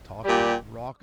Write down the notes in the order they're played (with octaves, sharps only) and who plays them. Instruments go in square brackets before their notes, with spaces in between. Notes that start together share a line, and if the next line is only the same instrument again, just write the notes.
[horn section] A#2 G3 G4